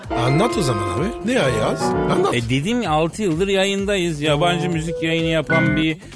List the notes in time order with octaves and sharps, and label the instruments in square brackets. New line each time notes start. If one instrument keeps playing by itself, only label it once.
[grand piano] E4 A4 F5 [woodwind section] B4 A#5
[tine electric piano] F4 C7 [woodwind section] C5 C6 D#6
[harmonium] D#2 C3 [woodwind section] D#3
[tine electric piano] B2 F#3 D5 [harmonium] B3 [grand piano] G#5 B5
[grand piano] D3 D#3 [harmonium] A4 B4 F5
[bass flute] D3
B4
[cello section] C3 [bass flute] G3 [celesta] F#6 C7